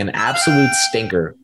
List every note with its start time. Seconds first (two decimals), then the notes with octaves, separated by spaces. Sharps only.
0.18 E6
0.26 F#6
0.34 F5
0.42 G5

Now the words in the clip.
an absolute stinker